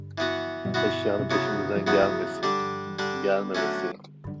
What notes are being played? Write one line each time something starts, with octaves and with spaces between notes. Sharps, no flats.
E3 B3 F#4
E3 B3 F#4
E2 C#3 F#3 B3
E2 C#3 F#3 B3
D3 G3 D4
D3 G3 D4
D3 F#3 A3 C#4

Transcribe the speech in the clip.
eşyanın peşimizden gelmesi, gelmemesi,